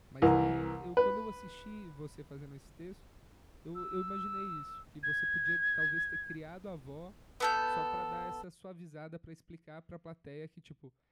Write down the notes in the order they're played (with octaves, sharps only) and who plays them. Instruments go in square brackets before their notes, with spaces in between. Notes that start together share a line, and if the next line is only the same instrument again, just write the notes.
[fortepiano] C2 E3 A#4
B4
[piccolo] E6
G#6
[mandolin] B3 A4 G6